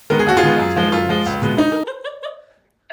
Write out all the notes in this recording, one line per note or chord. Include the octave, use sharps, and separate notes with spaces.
D#3 G#3 B3 A#4
G#4
D#2 F#4
F4 G#4
D#3 G#3 B3
F#2
F3 G#3
F#2 F4
F3 G#3
C#2
B2 G#3 B3
D#4